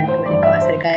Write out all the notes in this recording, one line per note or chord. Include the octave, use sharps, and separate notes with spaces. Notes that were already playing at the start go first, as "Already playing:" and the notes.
Already playing: A1 G5
C5
G2 E3 D5
E5
C5